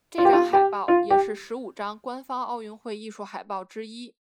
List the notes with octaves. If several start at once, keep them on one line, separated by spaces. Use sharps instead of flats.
F4
G4
F4
G4
F4
G4